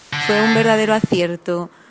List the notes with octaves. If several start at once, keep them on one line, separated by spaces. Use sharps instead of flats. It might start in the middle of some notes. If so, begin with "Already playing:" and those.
D3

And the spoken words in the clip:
Fue un verdadero acierto,